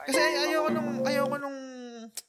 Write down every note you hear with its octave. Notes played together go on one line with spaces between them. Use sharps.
F4 C5 B5
C#2 F#2 A#2
C5